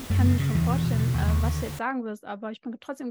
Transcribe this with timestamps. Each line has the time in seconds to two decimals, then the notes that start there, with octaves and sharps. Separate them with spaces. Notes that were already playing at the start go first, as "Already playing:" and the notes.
0.10 F#2 A3
0.25 C#3
0.40 C#3
0.54 E2 E3
0.69 B2
0.83 B2
0.99 D3
1.14 D#2
1.28 D#2
1.43 D3